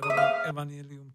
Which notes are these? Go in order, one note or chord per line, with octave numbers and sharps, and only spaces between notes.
D#6
E5
F5